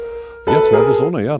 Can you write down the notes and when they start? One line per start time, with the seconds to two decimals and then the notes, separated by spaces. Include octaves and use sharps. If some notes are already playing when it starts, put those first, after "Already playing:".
Already playing: A#4
0.47 A4 B4
0.73 G#4 A#4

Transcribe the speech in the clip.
Ja, zweifelsohne, ja.